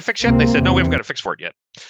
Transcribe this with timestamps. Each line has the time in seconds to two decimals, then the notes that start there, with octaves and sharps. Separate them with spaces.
0.24 C#2 C3 A#3 C4
0.56 E2 C3